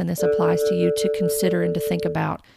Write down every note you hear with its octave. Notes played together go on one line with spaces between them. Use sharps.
A4 D5